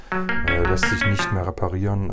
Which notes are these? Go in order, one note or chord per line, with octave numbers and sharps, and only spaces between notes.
F#3
A#3
C#4
F#3
A#3
C#4
F3